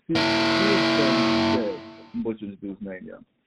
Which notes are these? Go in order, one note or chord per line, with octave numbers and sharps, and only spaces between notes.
A#3 E4